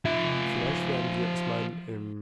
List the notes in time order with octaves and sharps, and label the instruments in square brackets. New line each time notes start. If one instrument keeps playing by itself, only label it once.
[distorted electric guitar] F3 E5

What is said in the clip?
vielleicht werden wir, ich meine,